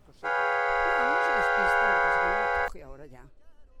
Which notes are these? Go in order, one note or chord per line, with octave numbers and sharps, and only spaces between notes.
G#4 B4 C#5 F5 G5